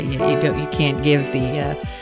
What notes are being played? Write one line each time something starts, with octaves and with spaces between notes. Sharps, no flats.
A3 F#4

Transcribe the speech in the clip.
You, you, don't, you can't give the uh,